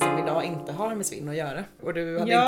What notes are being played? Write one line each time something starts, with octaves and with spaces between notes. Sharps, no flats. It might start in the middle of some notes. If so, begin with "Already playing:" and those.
D3 F3 F4 G#4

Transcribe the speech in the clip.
som idag inte har med svinn att göra. Och du hade Ja.